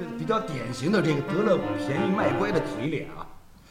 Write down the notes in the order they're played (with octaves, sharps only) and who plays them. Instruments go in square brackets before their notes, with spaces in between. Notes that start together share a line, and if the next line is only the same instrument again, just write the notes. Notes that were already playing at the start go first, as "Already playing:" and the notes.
Already playing: [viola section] A#3
C4
[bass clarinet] G#3 [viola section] F4
[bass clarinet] F3
[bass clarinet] G3 [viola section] F4
[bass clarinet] G3
[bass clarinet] G#2 [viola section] D4
[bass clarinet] A#2
G#2
A#2
C3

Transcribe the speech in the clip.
比较典型的这个得了便宜卖乖的嘴脸啊。